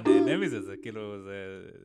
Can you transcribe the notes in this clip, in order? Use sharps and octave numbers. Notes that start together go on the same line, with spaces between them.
D4 E4 F#4 G4